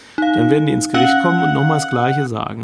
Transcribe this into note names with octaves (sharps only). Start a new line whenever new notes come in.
D#4 F5
C#4 F5 F#5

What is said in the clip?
Dann werden die ins Gericht kommen und nochmal das Gleiche sagen.